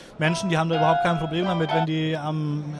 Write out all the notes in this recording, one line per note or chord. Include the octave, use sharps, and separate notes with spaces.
E5 B5
F5 F#5 G#5
E5
D5 G5 B5
A4 B4 E5 F#5